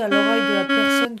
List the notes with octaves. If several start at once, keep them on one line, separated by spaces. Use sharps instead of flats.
C#4
C#4